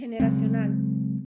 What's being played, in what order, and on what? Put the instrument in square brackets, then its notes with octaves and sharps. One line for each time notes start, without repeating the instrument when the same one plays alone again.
[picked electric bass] C#3 F#3 G#3 C4